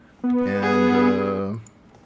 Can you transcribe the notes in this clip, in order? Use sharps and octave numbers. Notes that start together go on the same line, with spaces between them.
B3
G#4